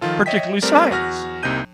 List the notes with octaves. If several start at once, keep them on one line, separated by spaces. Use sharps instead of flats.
D#3 F3 F4 A4
C#5 D#5 E5 G5 B6
G3 A3 C4 A#4 D5
E2 F#4 F6 A#6
C2 C3 A#3 D#4 G6 D#7